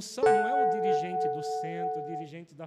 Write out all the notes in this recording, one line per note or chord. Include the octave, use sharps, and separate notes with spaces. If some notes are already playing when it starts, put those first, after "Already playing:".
A4 F#5